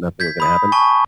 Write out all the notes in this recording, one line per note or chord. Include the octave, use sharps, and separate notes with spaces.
G6 G#6 B6
B5 D#6
G#5 A5 C#6